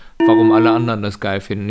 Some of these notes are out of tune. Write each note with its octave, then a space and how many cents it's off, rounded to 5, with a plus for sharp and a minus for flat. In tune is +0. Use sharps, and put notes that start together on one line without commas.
E4 +15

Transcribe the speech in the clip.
warum alle anderen das geil finden.